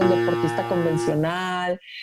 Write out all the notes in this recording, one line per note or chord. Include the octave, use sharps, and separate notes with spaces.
A#2